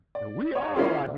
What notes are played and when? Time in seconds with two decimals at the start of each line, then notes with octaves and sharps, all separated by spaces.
0.15 D5
0.55 C#5
0.76 A#3 C#4 E4 F4 G#4